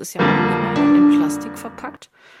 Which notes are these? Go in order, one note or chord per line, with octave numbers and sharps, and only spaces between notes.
F2 D3 G3 A#3
D4